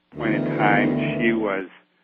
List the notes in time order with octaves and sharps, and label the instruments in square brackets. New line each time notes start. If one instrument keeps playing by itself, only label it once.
[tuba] D2 [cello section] D#3 E3 B3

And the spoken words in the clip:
point in time, she was